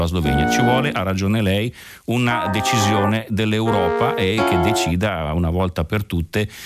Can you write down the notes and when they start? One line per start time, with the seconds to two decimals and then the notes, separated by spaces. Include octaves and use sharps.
0.25 A#1 F#5
2.30 D#4
2.45 C3
2.66 G4
2.80 C#3
2.94 D4
3.66 A#3 G#4
3.97 A#4
4.38 C#4 E4 F4 A4 F5 F#5